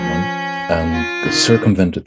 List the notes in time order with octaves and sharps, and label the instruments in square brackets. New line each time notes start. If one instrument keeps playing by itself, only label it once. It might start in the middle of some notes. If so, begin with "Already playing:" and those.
Already playing: [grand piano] F3 [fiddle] C#4
[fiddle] F4
[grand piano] D#3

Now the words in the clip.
One and circumvented